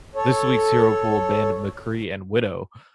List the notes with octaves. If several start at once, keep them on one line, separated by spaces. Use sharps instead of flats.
A4 C#5